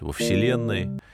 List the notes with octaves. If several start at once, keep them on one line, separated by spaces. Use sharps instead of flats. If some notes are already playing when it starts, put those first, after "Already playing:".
D#3 A#3 F4 A#4 D5
C3 G3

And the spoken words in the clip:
во Вселенной,